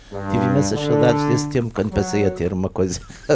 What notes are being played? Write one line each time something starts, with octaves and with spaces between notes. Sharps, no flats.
G2
D3
F#3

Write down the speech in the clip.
tive imensas saudades desse tempo quando passei a ter uma coisa